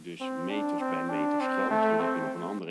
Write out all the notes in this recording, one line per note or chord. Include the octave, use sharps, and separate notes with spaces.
C4
D4
C4
D4
C4
A3
C4